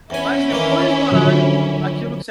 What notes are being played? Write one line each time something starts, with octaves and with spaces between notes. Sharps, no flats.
E2 C#4 E4 G#5
D#3 E3 A#3
D3 F3 F#3